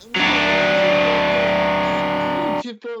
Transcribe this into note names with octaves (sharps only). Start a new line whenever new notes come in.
F#3 D4